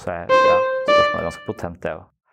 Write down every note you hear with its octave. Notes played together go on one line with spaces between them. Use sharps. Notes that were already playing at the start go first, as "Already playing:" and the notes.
C5
D5